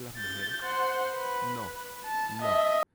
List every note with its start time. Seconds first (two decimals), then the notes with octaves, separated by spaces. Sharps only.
0.17 G6 A6
0.63 C5 F#5
1.15 B4
2.05 A5
2.42 D#5 E5